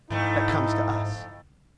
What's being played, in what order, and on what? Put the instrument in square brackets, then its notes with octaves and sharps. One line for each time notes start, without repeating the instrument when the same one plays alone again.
[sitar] F2 A3 [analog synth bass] G#2 [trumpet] D#4 [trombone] E4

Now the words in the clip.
that comes to us.